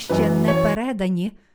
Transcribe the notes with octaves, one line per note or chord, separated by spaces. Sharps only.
F#2 E3 B4
C#5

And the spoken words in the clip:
ще не передані